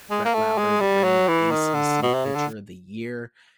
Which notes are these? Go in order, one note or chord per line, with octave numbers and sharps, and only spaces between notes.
G#3
A#3
A3
G#3
G3
F#3
E3
D#3
D3
B2
C3
C#3
D3